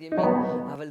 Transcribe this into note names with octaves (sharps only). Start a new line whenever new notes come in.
D#4
F#3
B3